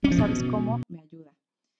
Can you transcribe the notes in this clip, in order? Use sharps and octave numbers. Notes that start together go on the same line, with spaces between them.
C#4
F3
B2